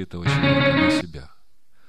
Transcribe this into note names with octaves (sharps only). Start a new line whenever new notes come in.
C#3
C#4
C#4
D#4